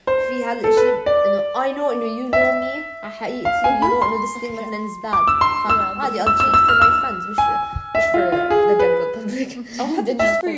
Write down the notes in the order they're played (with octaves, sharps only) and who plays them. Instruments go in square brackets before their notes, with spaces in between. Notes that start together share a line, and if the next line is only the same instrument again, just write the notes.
[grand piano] C5
A4
B4
D5
E5
F5
G#5
B5
C6
D6
E6
C6
E6
E6
E6
E6
F6
E6
G#5
E5
F4
F4
G#4
B4
E5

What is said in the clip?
في هذا الاشي انه I know انه you know me على حقيقتي و you Mhm. know انه this thing مثلا is bad فعادي I'll definitely. change for my friends مش مش for the general public Or حتى Dinner just for public.